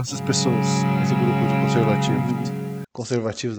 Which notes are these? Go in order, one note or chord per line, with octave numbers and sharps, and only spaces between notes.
G#2 C#3 F#3